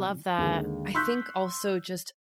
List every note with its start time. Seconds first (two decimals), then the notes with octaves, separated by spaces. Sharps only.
0.38 D#2 D3 G#3
0.95 C6 C#6 E6 F#6 G6 B6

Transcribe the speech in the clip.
love that. I think also just